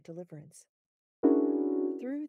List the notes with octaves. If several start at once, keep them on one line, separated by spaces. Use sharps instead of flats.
C#4 D4 E4 F#4 G#4 A#4